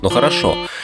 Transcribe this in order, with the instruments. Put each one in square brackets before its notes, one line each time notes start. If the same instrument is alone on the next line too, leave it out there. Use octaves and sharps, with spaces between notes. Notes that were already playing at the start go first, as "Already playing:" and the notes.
[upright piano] F3 [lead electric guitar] D4